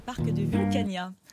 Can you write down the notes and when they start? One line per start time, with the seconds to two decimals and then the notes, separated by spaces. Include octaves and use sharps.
0.18 D#2 A#2
0.53 G2 A#3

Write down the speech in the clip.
parc de Vulcania.